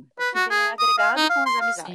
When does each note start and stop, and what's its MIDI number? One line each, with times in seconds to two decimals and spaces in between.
0.20 0.29 71
0.35 0.45 66
0.51 0.68 68
0.79 0.97 87
0.98 1.11 77
1.17 1.27 63
1.30 1.46 77
1.46 1.56 84
1.61 1.72 77